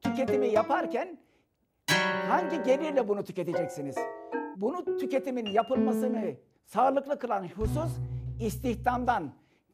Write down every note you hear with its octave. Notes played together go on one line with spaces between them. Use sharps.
A#3
G#3
E4
F#3 G3 C#5 G5 B5
F4 F#4 C5 C#5 F#5 G5
E4 G#4 A#4 E5 F5
D4 E4 A#4 A5
F#4
F7
A3
C2 B2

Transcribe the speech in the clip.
tüketimi yaparken hangi gelirle bunu tüketeceksiniz? Bunu tüketimin yapılmasını sağlıklı kılan husus istihdamdan,